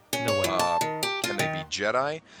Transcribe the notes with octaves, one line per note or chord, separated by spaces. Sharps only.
C#4
C#5
E3
A5
D#3
G4
F4
D#3